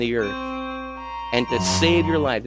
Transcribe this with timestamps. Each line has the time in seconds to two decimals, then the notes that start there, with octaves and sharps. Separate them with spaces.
0.19 C4 C#6 G6 D7
0.97 A#5 C6
1.48 F#2 D7 F7 F#7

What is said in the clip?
the earth and to save your lives.